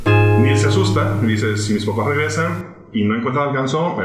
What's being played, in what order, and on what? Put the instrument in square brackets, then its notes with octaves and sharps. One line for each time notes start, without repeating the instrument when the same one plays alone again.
[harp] G#2 F4 G#4 E7